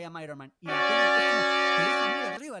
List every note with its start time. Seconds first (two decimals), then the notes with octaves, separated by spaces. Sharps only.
0.68 C#4 F#4 D5